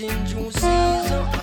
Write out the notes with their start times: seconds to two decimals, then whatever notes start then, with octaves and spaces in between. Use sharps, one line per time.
0.63 F4